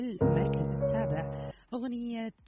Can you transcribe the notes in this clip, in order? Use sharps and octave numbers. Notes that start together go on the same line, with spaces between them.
C#2 C#3 A#4
C#5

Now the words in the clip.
المركز السابع أغنية